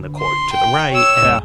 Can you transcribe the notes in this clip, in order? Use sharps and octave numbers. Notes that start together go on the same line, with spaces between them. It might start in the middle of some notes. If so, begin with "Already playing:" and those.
C6
G5
C#5 E6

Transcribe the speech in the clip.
the court to the right and, yeah.